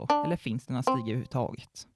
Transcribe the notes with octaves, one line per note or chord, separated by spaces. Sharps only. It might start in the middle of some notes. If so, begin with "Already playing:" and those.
D4
C4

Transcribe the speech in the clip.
Och, eller finns det några stigar överhuvudtaget?